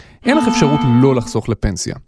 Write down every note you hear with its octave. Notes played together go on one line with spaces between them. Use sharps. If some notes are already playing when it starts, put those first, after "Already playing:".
A#3 B3 A4